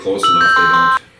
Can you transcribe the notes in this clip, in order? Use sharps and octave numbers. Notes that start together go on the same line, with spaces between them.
E6 F#7
G6
C6
C6